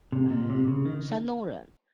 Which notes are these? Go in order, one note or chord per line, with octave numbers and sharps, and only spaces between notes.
C3
A#2
C3
C#3
D#3